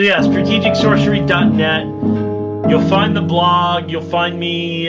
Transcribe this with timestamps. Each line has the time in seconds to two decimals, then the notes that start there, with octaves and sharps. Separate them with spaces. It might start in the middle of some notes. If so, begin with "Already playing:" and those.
0.18 F#2 C#3 G#3 D5
0.33 D5
0.49 D5
0.65 E5
0.79 D2 C#3 G#3 D5
1.41 G#2 G#3
2.02 G#2 G#3
2.64 F#2 E3 G#3 E5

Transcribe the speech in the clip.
yeah, strategicsorcery.net. You'll find the blog. You'll find me